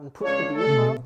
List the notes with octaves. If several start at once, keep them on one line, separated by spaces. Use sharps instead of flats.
C#2 D4 F4 C#5
A3 D4 A4